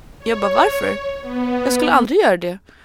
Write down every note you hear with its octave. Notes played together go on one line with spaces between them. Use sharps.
C#5
B3